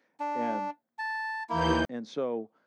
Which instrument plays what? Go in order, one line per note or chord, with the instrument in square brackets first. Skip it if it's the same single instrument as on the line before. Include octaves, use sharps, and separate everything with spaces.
[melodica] D4
A5
[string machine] D#2 E3 G6 [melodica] A#3 E4